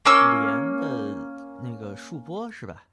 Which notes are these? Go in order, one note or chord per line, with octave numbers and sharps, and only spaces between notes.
A#3 C#4 E6